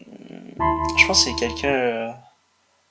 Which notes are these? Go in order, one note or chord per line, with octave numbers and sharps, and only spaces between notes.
D#2 E4 A5 B5 C6